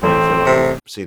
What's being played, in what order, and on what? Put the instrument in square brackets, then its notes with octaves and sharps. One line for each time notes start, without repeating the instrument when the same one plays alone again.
[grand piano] A1 A3 [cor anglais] C4
[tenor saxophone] C3